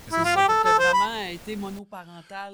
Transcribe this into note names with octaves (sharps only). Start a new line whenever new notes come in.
E4
F4
G4
A4
A4
C5
B5